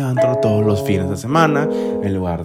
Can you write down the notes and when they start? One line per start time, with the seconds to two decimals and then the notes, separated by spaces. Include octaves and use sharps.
0.17 C#3 D#4 E5
1.31 G#3 B3 A#4